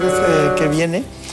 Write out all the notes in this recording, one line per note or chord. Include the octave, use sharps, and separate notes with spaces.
G2 D3 F#3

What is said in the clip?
vez que, que viene,